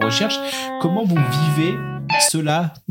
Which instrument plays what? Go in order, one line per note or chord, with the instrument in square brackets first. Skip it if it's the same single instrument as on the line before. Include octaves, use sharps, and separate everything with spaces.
[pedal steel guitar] C#4 C#5
C4
[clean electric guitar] C#2 E3 [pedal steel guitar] F#4
[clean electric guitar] D5 G#5 A5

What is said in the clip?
recherches, comment vous vivez cela